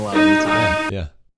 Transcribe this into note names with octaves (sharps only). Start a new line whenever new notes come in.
D#4
D#4